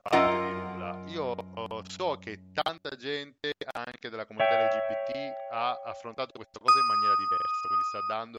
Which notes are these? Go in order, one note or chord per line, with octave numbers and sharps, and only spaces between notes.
F#2 F4 A#4 D#5 F#5 A#5
C#5 E5 G5
D#6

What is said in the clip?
parte di Rula. Io oh, so che tanta gente, anche della comunità LGBT, ha affrontato questa cosa in maniera diversa, quindi sta dando